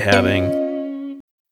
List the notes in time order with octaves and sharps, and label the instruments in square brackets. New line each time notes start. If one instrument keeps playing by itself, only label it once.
[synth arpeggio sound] B3 C#7 [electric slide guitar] C#4 [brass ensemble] F4 D#5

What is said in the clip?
having